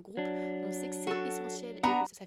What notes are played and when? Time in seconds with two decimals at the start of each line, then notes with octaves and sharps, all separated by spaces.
0.17 F#3 D4
1.07 F#4 A4
1.83 B3 D4 F#5 A#5